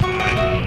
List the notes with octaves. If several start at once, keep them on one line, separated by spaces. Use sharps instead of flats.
F#4 C#6
F#4 D#5
F#4 E5